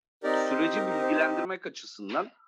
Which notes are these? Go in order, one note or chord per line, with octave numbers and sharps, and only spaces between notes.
C4 D#4 G4 A#4 D5
C5
A#4
A#4
C5
C5